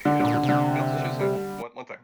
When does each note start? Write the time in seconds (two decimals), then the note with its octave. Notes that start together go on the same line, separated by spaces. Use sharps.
0.05 D3
0.20 A#2 D3
0.34 D3
0.43 C3
0.49 D3
1.20 G3